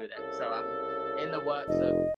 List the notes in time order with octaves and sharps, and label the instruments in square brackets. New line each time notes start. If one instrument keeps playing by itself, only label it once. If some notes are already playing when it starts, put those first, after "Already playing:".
[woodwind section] C2 C#3 A4
[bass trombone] F1 [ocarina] D#5